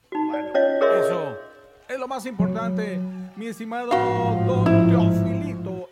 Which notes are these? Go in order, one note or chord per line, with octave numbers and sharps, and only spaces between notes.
D#4 F#4
D5
C#4 F4 C#5 D#5 F5
G#4 A#4 C#5 D#5 E5 C6
F#3
A1 G#2 F3 F#4 F5
E4